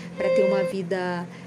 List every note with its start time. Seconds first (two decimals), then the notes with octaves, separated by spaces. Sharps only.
0.15 C5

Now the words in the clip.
para ter uma vida